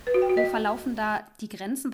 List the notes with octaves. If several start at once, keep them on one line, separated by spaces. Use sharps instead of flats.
B4
F#4
G5
F#4
D#5